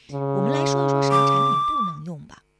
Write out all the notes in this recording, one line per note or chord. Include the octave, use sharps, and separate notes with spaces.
C#3
D6